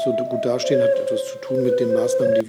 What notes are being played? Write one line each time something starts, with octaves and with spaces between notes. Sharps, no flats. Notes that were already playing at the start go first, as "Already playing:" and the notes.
Already playing: E5
D#5
D5
C5
C#5
C5
B4
C5
C#5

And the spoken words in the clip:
so gut dastehen, hat etwas zu tun mit den Maßnahmen, die